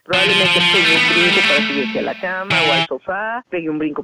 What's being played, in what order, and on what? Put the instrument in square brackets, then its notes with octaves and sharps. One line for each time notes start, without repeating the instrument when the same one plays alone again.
[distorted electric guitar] F3
F3
F3
F3
G3
A3
B3
A3
G3
G3
A3
E3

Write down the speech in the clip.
Probablemente pegue un brinco para subirse a la cama o al sofá, pegue un brinco